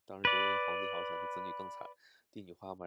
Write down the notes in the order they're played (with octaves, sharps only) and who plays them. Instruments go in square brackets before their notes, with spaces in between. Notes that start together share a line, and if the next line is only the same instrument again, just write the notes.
[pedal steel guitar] B4 D5